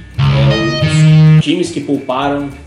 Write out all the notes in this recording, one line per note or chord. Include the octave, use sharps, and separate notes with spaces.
C#2
D#5
D#3